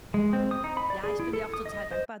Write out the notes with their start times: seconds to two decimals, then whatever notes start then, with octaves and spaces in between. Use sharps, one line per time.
0.14 G#3
0.33 C4
0.51 D#6
0.64 D#4
0.77 B5
0.90 D5
1.04 G#4
1.20 E4
1.33 A4
1.54 D#6
1.66 D#5
1.91 C5